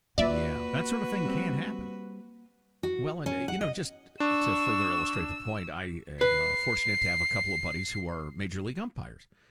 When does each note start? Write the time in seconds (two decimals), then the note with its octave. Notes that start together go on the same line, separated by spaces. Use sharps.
0.18 A#3 F4 F#4 B4 D5 E5
1.25 G3 C4
2.83 F#4
3.26 C#4
3.48 F#5
3.61 D#5
4.20 D4 C#6 E6
6.21 B4 C7